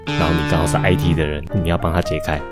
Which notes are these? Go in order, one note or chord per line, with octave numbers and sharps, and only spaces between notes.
D3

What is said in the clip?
然后你刚好是 IT 的人，你要帮他解开。